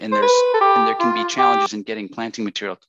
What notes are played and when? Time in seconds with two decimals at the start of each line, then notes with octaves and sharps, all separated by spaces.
0.12 C5
0.22 B4
0.54 A4
0.61 G4
1.00 F4
1.38 G4